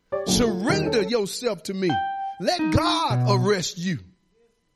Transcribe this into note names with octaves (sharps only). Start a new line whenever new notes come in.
G4 C#5 D5
F#1 B1 A#2 D3 A#3
A3 F4
E2 D#3 G3
C#4 A4
G5
D#4
B2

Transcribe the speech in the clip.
Surrender yourself to me. Let God arrest you.